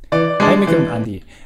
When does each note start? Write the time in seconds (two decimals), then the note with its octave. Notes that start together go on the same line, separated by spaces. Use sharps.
0.12 E3 D5
0.40 G#3 D4
0.67 E3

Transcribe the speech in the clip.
hi Mikkel und Andi.